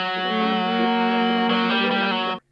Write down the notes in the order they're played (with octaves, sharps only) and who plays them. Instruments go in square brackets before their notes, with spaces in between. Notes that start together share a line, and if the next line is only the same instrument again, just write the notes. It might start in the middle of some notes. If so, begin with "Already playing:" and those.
Already playing: [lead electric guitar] F#3
[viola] A3
A#3
[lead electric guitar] F#3
G3
G3
F#3